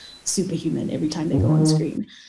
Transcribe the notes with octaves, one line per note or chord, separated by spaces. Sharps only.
C#3
F#2
A#2
D#3